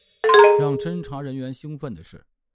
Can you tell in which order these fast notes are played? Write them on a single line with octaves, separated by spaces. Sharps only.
A4 C6 G#4 A#5 D#5